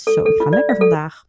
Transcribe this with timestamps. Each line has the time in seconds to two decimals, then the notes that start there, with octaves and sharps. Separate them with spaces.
0.07 A4
0.26 A4
0.40 F4
0.53 D5
0.69 F5
0.81 A4